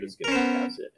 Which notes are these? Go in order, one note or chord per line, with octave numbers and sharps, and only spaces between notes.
B3 C#4 A#4 C5